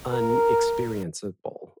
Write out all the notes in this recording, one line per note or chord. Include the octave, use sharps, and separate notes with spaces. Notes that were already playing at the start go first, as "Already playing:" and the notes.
A#4